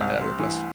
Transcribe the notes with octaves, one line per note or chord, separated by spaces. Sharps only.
C2
C3
E3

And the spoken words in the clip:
en el largo plazo.